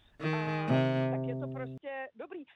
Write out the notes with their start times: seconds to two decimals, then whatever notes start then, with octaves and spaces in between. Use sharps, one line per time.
0.21 D#3
0.67 C3